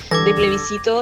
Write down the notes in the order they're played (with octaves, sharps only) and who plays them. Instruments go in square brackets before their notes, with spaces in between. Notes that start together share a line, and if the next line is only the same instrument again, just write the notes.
[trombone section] D3 G3 [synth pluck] E3 [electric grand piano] A4 [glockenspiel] D6 G#6 A#6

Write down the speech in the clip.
plebiscito.